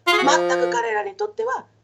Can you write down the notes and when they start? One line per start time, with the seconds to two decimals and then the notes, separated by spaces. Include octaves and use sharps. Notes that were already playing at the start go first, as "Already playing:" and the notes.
0.07 F4
0.13 G#4
0.18 F#4
0.23 F3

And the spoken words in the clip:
全く彼らにとっては